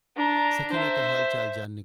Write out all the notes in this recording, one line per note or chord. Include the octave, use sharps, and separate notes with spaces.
D4 A#5
C5 E5